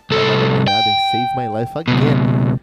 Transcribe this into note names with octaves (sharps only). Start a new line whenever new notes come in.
C2 A4
G5
C#2 B2